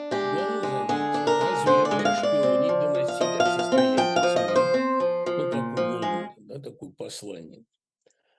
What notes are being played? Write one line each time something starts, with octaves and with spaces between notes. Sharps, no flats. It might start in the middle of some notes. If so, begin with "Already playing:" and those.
Already playing: D4
G#3 G4
D4
G#3
D3 G#4
D4
A#4
G#3
D3 C5
D5
G#3
D#5
F5
G#3
D5
C4
F3
F3
F5
F3 D#5
F5
F3
F5
C4
G5
F3 G5
F5
F3
D#5
F3
C5
C4
F3
F3
A#2
F3
G#3